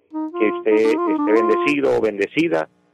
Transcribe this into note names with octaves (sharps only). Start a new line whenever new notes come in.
D#4
F4
D#4
D4
D#4
F4
D#4
D4
D#4
F4